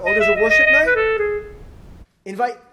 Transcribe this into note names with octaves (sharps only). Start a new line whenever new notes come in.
D#5
E5
D#5
D#5
D#5
B4
A4
G#4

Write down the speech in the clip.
oh, there's a worship night? Invite,